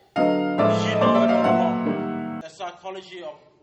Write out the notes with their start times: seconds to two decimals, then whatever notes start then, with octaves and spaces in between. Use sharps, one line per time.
0.16 D3 F#3 B3 D#5 F5
0.58 A2 F3 G#3 B3 D5 E5
0.92 D#5
1.01 A#2 G3 A#3 C5 D5
1.15 D5 E5
1.29 D#5 F5
1.43 A#2 F#3 B3 E5 F#5
1.85 D#3 G3 A#3